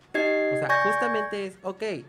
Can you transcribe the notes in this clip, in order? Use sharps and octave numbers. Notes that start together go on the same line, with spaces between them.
D#4 G4 D#5 G#6 C7
D5 G#5 C#6 G6 G#6 A#6